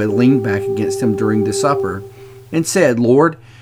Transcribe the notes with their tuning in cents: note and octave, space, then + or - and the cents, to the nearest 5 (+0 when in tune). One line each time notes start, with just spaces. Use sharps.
G4 +0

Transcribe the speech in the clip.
had leaned back against him during the supper, and said, Lord,